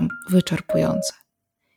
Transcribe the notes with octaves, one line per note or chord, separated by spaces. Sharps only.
F6
C#5 D#5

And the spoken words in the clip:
wyczerpujące.